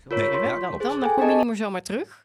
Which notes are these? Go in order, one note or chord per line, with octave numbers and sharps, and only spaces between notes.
F4 A#4 C#5 B6
C6
G#4 C5
A4 G5 G#5
D4 G4 G#4 D#5 A5